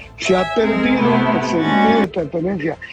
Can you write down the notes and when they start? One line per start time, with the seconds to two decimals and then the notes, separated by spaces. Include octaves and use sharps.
0.25 E5 G#5
0.60 G#3 C4 G#4 A#4
0.96 C3 A3 B3 E4
1.57 G#3 A#3 C#4 D4 F#4 A6